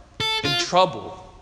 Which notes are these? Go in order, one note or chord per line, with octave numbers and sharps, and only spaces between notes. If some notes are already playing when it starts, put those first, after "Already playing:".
A4
F4